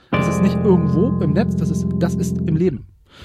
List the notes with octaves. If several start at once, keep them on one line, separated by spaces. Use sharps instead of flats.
C2 F2 G#3 D5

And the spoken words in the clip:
Das ist nicht irgendwo im Netz, das ist, das ist im Leben.